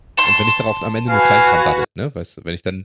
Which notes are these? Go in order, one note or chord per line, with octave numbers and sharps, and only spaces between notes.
A5 C6
F#4 B4 F5 G#5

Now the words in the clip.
und wenn ich darauf am Ende nur Kleinkram daddel, ne, weißt du, wenn ich dann,